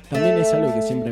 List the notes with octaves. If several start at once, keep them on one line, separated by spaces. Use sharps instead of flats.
A3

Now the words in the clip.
También es algo que siempre